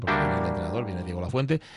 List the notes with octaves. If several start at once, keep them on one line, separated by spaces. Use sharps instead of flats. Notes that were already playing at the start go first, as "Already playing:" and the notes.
G3 A#3 D4 F#4 E5 G5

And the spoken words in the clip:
porque viene el entrenador, viene Diego Lafuente,